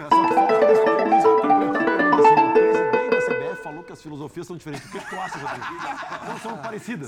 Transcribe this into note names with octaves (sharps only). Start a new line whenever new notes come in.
E4 B5
A5
B4
G5
A4 E5
D5
A4
E5
E4 D5
E5
E4
G5
A4 B5
E5
D4
G5
B4
D5
E4
B4
D4 D5
B5
A4
A5
E4 A5
A4 B4
B4
B4
B4
B4